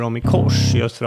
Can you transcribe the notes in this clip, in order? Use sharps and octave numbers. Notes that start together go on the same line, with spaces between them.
G2 C3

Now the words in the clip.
dem i kors just för